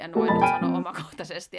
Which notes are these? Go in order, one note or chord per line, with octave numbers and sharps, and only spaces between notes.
A3 A#3 F#4 A4
E1 F3 G#3 A5 B5 A6
G5 G#5 B5 F6 D7 D#7
F3 C4